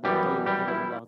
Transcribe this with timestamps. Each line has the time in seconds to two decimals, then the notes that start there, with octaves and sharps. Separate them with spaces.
0.04 F#2 E3 G3 B3 G4
0.46 G3 G4
0.68 E4